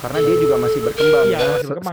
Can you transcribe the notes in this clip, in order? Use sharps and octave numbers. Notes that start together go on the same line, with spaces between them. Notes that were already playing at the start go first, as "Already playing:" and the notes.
A4
A#4
B4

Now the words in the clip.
Karena dia sebagian- juga masih berkembang Iya, ya. masih berkembang.